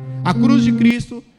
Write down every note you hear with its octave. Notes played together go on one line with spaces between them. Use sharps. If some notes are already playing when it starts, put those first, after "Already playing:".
Already playing: C3
A#3
A#3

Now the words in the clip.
A cruz de Cristo